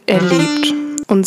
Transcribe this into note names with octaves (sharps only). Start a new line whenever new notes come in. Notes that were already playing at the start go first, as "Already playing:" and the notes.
E3
F3
C4
D4